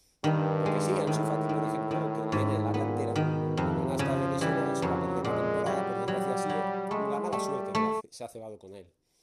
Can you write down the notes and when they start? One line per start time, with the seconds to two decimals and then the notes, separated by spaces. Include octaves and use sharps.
0.24 G2 D#3
0.66 G#3
1.07 A2 D#3
1.49 D#3
1.91 D#3
2.32 G#2
2.74 A#2 B3
3.16 B2 D#3
3.57 F2 C3
3.99 C#3 F3
4.41 E3 G3
4.82 F2 F#3
5.24 A#2 G#3
5.65 F#3 G3
6.08 F#3 G3
6.49 F#3
6.91 G#3 A3
7.32 G3 A3
7.75 A3